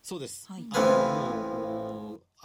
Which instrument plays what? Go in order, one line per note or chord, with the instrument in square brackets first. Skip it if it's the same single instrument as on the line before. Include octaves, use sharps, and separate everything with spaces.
[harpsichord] A1 F2 A2 F3 B4 G#5